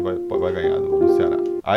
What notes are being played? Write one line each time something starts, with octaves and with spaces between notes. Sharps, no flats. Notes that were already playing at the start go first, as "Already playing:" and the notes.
Already playing: F4
G4
G4
G4
F4
G4